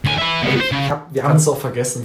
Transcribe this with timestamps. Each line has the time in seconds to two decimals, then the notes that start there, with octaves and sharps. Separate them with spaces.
0.05 D2 G#5
0.18 B4 E5
0.44 C#2 B3
0.57 B3 C5
0.72 C#3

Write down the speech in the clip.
ja. Also, ich, ich hab, wir haben, du auch vergessen.